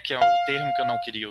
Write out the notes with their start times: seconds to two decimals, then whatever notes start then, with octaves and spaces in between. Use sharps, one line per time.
0.21 F5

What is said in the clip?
que é o termo que eu não queria